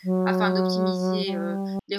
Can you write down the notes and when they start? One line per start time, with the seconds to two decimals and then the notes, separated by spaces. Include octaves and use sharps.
0.04 F#3
1.26 G3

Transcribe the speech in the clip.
afin d'optimiser les